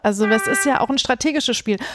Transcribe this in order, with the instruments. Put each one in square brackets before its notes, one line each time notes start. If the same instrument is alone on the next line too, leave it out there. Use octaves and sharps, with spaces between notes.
[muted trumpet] G4